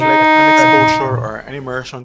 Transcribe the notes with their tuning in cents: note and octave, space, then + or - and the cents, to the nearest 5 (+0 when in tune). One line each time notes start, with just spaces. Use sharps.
D#4 +0